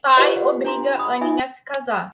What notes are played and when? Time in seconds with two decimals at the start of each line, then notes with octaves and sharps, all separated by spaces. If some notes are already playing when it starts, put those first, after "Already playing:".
0.17 F4 G4 B4 C5 D#5 F#5
0.36 F#5
0.64 D4 A#5 C6
0.96 B5 D#6
1.21 D#4 F4 E5 G#5